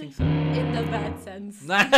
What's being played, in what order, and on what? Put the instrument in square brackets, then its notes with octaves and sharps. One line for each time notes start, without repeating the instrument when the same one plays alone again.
[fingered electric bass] F2 D#3 D4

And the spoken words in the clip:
think so. In the bad sense.